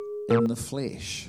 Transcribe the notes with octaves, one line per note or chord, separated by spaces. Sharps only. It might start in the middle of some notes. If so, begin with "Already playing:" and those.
Already playing: G#4
A#2 A#4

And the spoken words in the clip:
in the flesh.